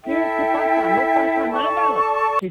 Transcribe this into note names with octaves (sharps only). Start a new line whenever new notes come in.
E4 A4 E5 G5
A4 D5 A5 C#6